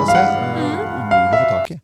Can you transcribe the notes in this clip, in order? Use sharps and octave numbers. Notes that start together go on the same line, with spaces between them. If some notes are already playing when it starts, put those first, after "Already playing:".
Already playing: G2 E3 G#3 B5
F5
F#5
F5
E5